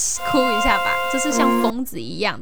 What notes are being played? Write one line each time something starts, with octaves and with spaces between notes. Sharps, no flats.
C5 F5
A#3 F4